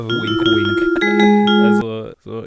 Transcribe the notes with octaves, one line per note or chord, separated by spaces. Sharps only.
F4
E4
F4
F4
G#3 G#4
G#3 G#4
F4